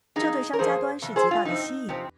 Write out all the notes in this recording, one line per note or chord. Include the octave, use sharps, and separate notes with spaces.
F2 F3 A#3 D#4 G#4
A#4
F2 F3 A#3 G#4 C5
F2 C3
G#4 C5
F4
F2 C3 C4 D#4
C3 F3 C4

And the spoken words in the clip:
这对商家端是极大的吸引，